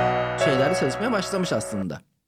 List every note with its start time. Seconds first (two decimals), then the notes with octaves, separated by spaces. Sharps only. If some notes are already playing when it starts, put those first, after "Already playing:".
Already playing: B1 B2 D#5 F#5
0.41 C#5 E5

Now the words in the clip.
şeylerde çalışmaya başlamış aslında.